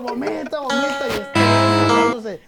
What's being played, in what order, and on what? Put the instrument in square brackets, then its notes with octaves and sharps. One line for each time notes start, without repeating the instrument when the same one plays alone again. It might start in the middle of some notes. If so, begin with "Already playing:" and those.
[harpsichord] C#4
[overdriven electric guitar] G#2 [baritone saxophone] E4
[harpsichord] A#3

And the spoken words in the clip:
vomita, vomita. Y este güey esforzándose.